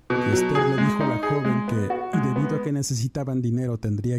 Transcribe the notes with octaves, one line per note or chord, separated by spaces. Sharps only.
B2
F#3
G#4
G#3
D#4
G#4
G#3
B3
F#4
G#3
B3